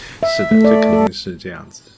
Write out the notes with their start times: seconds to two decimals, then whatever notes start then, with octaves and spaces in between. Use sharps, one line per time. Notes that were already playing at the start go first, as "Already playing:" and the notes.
0.23 E5
0.51 A3
0.64 D5
0.93 A4